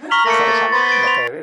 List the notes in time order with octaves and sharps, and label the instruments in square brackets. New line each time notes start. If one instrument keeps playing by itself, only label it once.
[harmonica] A#5 F6 [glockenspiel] C#6 B6 F#7
[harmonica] A3 A#3 [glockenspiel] A#6 C#7
[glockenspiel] A6
[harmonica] B3 C5 C6 [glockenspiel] A6
[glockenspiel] A6 D7
B6 F7